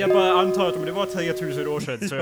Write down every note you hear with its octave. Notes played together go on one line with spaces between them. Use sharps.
F#4 D#5